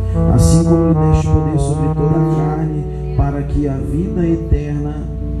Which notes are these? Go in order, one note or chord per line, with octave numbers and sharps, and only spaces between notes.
E3
E3
E3
D#3
D#3
C#3
D#3
D#3